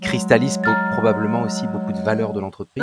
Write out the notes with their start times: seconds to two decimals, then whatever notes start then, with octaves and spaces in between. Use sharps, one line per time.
0.01 F#3 G#3
0.64 A#5 F6 A6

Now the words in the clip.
cristallisent probablement aussi beaucoup de valeurs de l'entreprise.